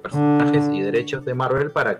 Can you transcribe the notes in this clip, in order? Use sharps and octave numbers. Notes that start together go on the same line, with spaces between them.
D3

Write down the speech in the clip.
personajes y derechos de Marvel para